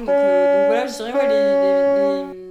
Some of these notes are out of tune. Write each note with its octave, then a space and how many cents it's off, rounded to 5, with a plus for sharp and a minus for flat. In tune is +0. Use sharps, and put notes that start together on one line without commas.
C#4 +35
C#4 +15